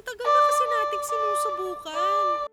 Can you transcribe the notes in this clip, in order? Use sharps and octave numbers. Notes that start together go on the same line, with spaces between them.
D5
D5
D5
D5